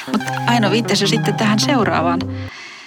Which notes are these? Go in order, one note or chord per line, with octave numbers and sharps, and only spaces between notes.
C3
G5
C3
G#5
C3
D#3
F#3
D#3
G#5
C3 G5
C3
C4
G2
C4
G2